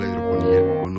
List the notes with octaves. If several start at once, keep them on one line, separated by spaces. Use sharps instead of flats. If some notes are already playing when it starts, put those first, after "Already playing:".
Already playing: A#3
F#2
D#3
C4